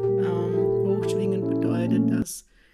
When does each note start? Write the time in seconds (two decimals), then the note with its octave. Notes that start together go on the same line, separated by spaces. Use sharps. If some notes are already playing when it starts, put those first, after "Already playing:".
Already playing: A#2 G4 A#4
0.09 G3
0.31 A#2 F4 A4
0.53 G3 E4 G4
0.75 A#2 G4
0.88 A4
0.98 F3 E4 G4
1.20 A#2
1.42 F3 C#4 E4
1.64 A#2 A#3 D4
1.87 F3 A3 C#4